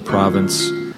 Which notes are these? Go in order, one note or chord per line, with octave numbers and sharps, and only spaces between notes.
D#3 A3 C#4 F4 F#4
F4
F4